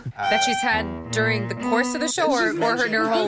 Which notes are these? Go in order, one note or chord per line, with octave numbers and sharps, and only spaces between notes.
G5
E2
A#2
B3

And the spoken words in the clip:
Uh, that she's had during the course of the show or, or her, her whole